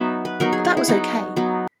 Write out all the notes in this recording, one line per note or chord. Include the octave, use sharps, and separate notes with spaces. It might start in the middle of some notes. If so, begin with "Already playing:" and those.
Already playing: F#3 B3 D#4 E5
B4
F#3 B3 D#4 A#4
G#4
G#4
E4
F#3 B3 D#4 F#4
F#3 B3 D#4